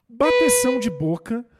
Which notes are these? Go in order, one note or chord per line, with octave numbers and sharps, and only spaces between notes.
B4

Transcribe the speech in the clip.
Bateção de boca.